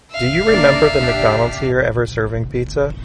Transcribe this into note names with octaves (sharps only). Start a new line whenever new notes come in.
E5 F5
A#3 D4 D5
D4 G4